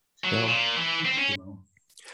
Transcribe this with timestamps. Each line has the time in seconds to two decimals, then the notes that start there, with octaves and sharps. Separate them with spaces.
0.24 F#3
0.48 A#2
0.76 E3
1.05 C4
1.18 C#4